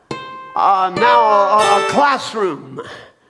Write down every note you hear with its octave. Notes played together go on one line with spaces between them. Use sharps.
C5
D#4 D5
C#4
G4 A4 A5 A#5